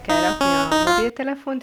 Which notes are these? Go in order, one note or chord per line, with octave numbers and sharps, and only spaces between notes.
D#4
C#4
D#4
F4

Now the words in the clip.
kell rakni a mobiltelefont,